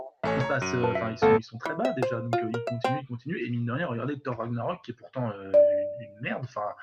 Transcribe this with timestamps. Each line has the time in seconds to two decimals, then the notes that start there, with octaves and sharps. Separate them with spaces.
0.24 A1 A3 C#5 E5 G#5
0.41 C#5 A#5 G#6
0.62 F#2 D#7
0.83 F4 B4 A5
0.95 E5
1.22 G1 A3 B3 A4 F5 F6
1.65 E3
1.85 E5
2.02 C5
2.33 F4
2.54 A#4
2.67 E5
2.84 C4
5.54 D5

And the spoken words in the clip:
Hein ils passent, euh, enfin ils sont ils sont très bas déjà, donc euh, ils continuent, ils continuent. Et mine de rien, regardez Thor Ragnarok qui est pourtant euh, une, merde. Enfin,